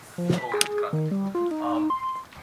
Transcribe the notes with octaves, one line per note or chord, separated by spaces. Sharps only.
F3
B6
G#4
D#3
G3
F4
D#4
C6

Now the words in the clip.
bom probal biti kratek. Um,